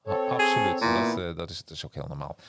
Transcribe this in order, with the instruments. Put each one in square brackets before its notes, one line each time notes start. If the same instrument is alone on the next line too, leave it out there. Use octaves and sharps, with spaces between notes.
[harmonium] C4 A4 C#5
[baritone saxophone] G#4
[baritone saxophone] A#2 [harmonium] E3 B3 E4